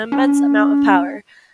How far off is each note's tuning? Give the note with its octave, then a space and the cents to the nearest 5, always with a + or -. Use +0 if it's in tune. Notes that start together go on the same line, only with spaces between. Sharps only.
C#4 +40